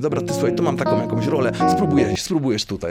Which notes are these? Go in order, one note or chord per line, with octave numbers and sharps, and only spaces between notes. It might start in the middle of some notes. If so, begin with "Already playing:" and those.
A2 F3
C#4
A2 F3
A2 F3 D#4
A2 F3
F2 D#3 F#3 F#4
D#3 F#3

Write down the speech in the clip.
dobra, ty słuchaj, tu mam taką jakąś rolę, spróbujesz, spróbujesz tutaj.